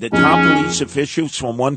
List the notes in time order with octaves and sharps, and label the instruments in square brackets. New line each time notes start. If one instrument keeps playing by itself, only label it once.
[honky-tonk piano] F2 C#3 A#3 D#4 [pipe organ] C#4